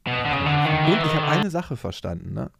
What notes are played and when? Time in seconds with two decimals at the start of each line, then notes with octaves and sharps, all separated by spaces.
0.07 B2
0.25 D3
0.33 C#3
0.46 D3
0.65 D#3
0.84 E3
1.03 D#3
1.23 D3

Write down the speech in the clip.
Ach, nicht mehr so viel. Und ich habe eine Sache verstanden, ne?